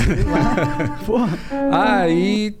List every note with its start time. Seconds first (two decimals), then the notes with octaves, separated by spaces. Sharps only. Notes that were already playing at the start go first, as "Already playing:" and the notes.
0.24 D4
1.50 C#4
1.83 B3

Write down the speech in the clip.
sei lá. Porra. Aí,